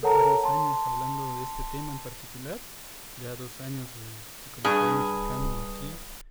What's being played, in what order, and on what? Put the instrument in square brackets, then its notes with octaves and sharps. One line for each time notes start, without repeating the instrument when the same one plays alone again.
[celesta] A4 A#4 C#5 F#5 A5 A#5
A5 C6
[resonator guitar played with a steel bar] G2 [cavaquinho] G#4